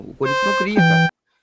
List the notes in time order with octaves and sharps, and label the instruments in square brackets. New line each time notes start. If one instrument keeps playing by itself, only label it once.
[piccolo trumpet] C5
[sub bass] E3 [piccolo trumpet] G5